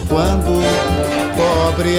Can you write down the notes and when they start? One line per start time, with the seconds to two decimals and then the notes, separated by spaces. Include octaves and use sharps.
0.09 D3 D#4 G4
0.27 G2
0.45 D3 F4 A4
0.62 D3 D4 F4
0.80 G2
0.97 D3
1.15 G2
1.32 G2
1.50 D#3